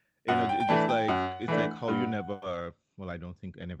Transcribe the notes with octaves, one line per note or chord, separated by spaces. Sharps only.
F#2 F#5
G5
G5
E3 A3 D4 A5
G5
F#2 F#5
E3 A3 D4
G2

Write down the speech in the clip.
you know, just like it's like how you never well, I don't think any of